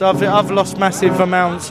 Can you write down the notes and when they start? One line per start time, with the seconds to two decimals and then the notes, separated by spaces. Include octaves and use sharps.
0.11 D2 C3 F#3
1.04 C3 F#3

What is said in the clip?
I've I've lost massive amounts.